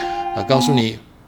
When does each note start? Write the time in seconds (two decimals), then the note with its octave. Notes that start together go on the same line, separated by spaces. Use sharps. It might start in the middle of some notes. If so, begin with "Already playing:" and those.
Already playing: F4 G5
0.48 B3 G#5